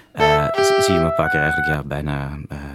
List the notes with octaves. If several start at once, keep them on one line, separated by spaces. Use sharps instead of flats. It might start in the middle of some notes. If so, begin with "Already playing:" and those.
A4 E5
G4 E5
E5
F#5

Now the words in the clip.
eh, zie je hem een paar keer eigenlijk ja, bijna eh,